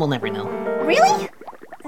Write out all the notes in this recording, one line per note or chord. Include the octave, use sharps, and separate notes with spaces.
G3 A3 G4
A#3
G3 A3
A#4 D#5
F3 G3
F3 G3 G4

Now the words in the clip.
will never know. Really?